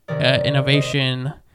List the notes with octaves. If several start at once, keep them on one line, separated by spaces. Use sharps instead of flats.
C3 D#3 A#4 D5
C5 D#5